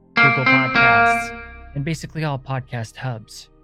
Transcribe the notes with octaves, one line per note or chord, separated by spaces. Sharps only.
A#3
C4
A#3